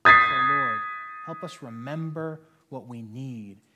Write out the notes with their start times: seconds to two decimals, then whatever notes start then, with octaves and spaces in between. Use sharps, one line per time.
0.05 D#6 G#6 A6 B6 C7